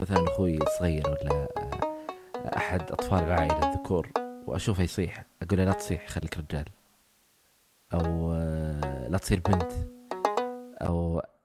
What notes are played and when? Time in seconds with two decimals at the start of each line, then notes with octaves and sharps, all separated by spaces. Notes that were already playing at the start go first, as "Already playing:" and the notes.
0.16 B4
0.27 C#5
0.61 C#5
0.66 D#5
1.04 C#5
1.30 B4
1.56 G#4
1.72 F#4
1.82 D#4
2.09 F#4
2.34 B3
2.53 F#3
2.60 G#3
2.79 F#3
2.99 B3
3.18 G#3
3.37 C#4
3.50 D#4
3.62 C#4
4.16 B3
5.72 G#3
8.00 B3
8.04 G#3
8.83 F#3
9.45 F#3
9.53 G#3
9.60 B3
10.11 F#3
10.25 G#3
10.37 B3